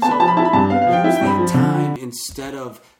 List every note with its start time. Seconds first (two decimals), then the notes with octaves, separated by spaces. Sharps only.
0.02 B3 A5
0.11 B5
0.20 F3 A5
0.28 B5
0.37 E4 A5
0.45 B5
0.53 G2 A5
0.70 B3 F5
0.82 F5
0.87 F3
0.93 G5
1.04 E4 G5
1.16 G5
1.21 G2
1.27 B5
1.38 F3
1.54 D3